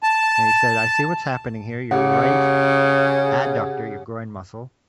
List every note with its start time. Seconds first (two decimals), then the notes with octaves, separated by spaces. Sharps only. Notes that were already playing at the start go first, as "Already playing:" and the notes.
0.03 A5
1.91 C#3 G4 F#5